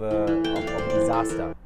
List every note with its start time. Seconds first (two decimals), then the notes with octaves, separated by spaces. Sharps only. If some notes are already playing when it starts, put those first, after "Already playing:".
Already playing: A3
0.11 E3
0.27 E3
0.44 A3 G5
0.56 F5
0.61 E3
0.67 D5
0.78 A#3 C5
0.90 D5
0.95 E3
1.01 D5
1.13 E3 A4
1.29 E3 A#4